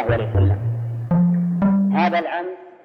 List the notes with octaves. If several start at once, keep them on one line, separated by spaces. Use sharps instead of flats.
A2
G2
A2
A#2
F3
G3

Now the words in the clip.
عليه وسلم. هذا العم